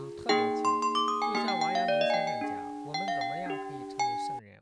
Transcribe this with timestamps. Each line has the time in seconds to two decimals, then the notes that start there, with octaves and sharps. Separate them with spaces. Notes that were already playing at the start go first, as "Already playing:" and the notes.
Already playing: F4 G#4
0.29 A#3 D#4 G#4 G5
0.65 C6
0.82 C6
0.95 D6
1.08 D#6
1.22 G#5
1.35 A#3 D#4 G4 G#5
1.48 G5
1.61 G5
1.75 F5
1.88 D5
2.01 D#5
2.10 G#5
2.14 G5
2.27 G#5
2.41 D4 G#4
2.94 G5
3.08 F5
3.21 G5
3.46 D4 G4
3.99 G#5